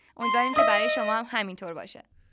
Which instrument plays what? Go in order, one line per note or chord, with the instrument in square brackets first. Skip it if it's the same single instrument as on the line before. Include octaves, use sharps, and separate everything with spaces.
[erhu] C6
[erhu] D#5 [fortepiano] E5 D#6